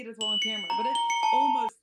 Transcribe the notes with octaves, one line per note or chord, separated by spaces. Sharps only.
F#7
C#7
A#5
G7
C#7
A5